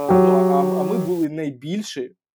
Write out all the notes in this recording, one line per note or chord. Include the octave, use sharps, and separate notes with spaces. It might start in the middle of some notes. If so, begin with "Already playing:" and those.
F#3 G4